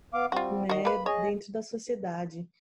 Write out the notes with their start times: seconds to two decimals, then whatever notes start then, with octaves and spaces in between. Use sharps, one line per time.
0.14 B3 F5 D6
0.32 G3 C4 F4 F#4
0.69 D#3 F#4 D#5
0.85 A#3 B4 B5
1.06 G#4 C#5 D#5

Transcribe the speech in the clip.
né, dentro da sociedade.